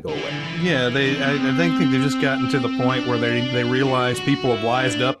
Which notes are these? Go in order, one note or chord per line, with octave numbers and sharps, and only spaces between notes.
D3
E3
D3
E3
E3
D4
C4
B3
C4
D4
F#4
F#4
E4
D4